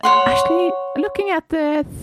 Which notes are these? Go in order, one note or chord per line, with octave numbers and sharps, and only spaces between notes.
C#5 F#5 C6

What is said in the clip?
actually, looking at the